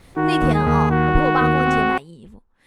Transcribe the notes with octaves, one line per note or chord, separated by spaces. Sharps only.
D#3 F#4
D#2
G#4
D#2
D#3 F#4
D#3
D#2
C4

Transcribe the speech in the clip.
那天啊，我陪我爸逛街买衣服，